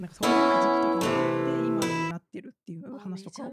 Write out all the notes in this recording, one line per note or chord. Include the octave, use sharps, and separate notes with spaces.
E3 B3 C#4 E4
C3 E3 A3
E4